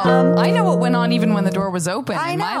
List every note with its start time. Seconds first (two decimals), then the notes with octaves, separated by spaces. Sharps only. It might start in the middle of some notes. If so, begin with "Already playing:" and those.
0.05 F3 A#4 D#5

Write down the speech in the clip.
Um, I know what went on even when the door was open I in my